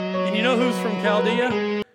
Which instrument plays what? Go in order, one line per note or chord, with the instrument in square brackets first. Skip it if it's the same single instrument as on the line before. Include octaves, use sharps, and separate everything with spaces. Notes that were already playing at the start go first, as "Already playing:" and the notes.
Already playing: [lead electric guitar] F#3 [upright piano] D#5
[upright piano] C#5
B4
A#4
B4
A#4
[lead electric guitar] G#3 [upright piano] G#4